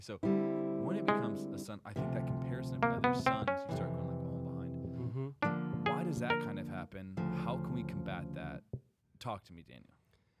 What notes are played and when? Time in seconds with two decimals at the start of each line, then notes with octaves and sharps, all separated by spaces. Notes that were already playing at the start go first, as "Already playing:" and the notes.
0.23 D3 G3 C4 E4
1.08 G#3
1.96 D2 C3 F3
2.83 A#3
3.04 B3
3.26 C4
3.48 C#4
3.69 F2 C3 E3
5.42 D3 F3 A#3 D4
5.86 G#4
6.30 A#4
7.17 D2 C#3 F3